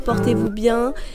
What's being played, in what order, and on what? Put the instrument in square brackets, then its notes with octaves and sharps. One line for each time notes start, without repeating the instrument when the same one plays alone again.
[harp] A2 E3 G3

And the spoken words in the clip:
Portez-vous bien.